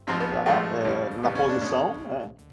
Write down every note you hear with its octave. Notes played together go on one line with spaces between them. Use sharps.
A1 G#2 F3 G#3 C4
B3
A1 G#2 F3 G#3 A3
F2 C#3 E3 G3
F2 C#3 E3 G3 B3
C#4
D4
B2 G#3 C#4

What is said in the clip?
tá? É, na posição, né?